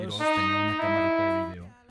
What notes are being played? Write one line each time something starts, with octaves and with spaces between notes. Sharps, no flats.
D#4
E4